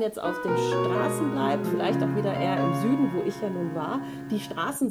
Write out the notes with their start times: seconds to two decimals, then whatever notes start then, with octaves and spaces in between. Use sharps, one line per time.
0.24 D#4 B4
0.48 B2 A#4
0.71 B2 C#5
0.95 G#3 D#5
1.18 G#3
1.41 G#3
1.64 F3
1.88 C#3
2.11 C#3
2.34 C#3 F5
2.57 C#3 C#5